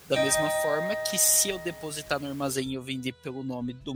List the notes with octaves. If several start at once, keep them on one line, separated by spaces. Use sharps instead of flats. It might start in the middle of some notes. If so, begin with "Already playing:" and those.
D#4 G5